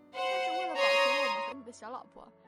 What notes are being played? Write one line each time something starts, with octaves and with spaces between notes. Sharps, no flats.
C5 F#5
C#5 A#5 C6 D#6